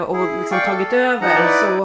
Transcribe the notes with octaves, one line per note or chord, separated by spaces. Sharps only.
E4 G#4
D5 F5 G5 C#6
A4
F3 D#4 F#5 A#5
D#4 E4 B4 D5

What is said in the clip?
och liksom tagit över så